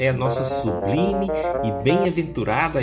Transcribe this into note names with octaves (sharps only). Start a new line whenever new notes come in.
A#2
C3
C#3
F2
G2
A#2
C#3
D#3
F3
C3
C#3
F3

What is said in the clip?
é a nossa sublime e bem-aventurada